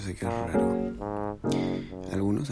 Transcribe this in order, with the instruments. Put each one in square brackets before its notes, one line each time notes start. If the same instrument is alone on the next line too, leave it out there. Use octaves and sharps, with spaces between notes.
[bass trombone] A#2
[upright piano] F#3 A#3 C#4 G#4
[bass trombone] G#2
[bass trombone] F#2 [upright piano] C#3 F#3 A#3 D#4 G#4
[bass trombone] F#2